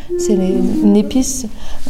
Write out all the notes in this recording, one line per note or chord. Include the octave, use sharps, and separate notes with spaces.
F4
F4
B3
D#4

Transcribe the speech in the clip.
C'est une épice